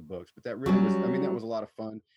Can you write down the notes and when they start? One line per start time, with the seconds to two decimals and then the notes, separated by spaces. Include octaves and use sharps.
0.66 F#3 G3 C#4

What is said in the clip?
books, but that really was. I mean, that was a lot of fun,